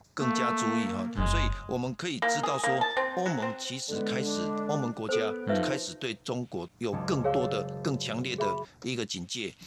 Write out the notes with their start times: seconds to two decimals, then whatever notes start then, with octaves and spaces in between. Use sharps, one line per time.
0.20 A3 A#3
1.18 F#1 G#3
2.22 A#3
2.43 G#4
2.64 A#3
2.81 A5
2.97 C4
3.26 F#3
3.42 C4
3.89 D3 G#3 B3
4.21 D4
5.09 B3 A4 A#4 C5
5.49 F3 D#4 B4 E5
6.92 F#1 C#2 A5
7.24 G#4 C5 C#5 F5 E6 F#6
7.42 A6
8.38 G#4 E5 B5